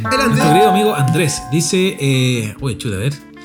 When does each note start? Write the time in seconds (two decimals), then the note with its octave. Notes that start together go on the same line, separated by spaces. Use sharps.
0.05 A3
0.39 C5 F#5 G#5